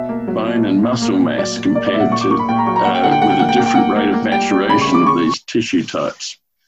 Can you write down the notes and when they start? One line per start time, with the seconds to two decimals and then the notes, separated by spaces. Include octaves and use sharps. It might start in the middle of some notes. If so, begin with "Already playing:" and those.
Already playing: B2 E5
0.09 A#3
0.28 F#3
0.47 B2
0.65 A#2
0.83 A#2
1.02 A#3
1.19 A#2
1.38 F#3 D5
1.56 A#2
1.75 A#3 D5
1.87 D5
1.93 A#2 E5
2.00 F#5
2.12 A#2 C#6
2.21 D6
2.30 A#3 C#6
2.39 B5
2.49 A#2 G5
2.58 A#5
2.66 F#3 C#6
2.76 A#5
2.85 A#3 F#5
2.95 G5
3.03 D3 F#5
3.12 G5
3.22 D3 F#5
3.30 G5
3.39 A#3 F#5
3.49 G5
3.56 A#3 F#5
3.66 G5
3.75 A#3 F#5
3.96 A#3
4.13 A#3
4.32 G3 G5
4.51 G3
4.69 C#3 B5
4.81 C#6
4.88 C#3
4.94 D6
5.06 C#3 C#6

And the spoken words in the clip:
bone and muscle mass compared to uh, with a different rate of maturation of these tissue types.